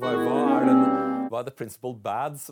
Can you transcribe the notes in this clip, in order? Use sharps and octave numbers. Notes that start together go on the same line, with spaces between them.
D#3 G#3 B3 F#4
E4
D#4
C#4
B2 G3 A#3 C4